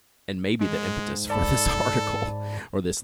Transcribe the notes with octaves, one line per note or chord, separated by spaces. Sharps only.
G#2 G#3
A4 D5 A5 B5